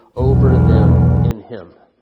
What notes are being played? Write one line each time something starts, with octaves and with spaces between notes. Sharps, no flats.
B1 E2